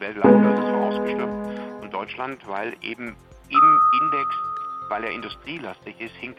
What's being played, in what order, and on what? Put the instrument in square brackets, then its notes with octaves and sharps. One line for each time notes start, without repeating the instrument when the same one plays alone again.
[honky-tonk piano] G#3 B3
[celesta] D#6 E6